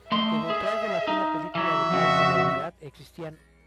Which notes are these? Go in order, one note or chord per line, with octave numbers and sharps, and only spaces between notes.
A3 D#5 E5 C6
G#4
D#4
E3 F#3 E5
F2 C#3 F#4